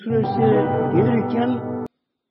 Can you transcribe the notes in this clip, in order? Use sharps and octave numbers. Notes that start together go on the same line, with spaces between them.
B2
G3 G5
B2 G5
D#4 B4
B2
A4
G3
B2 A4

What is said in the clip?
Suresi gelirken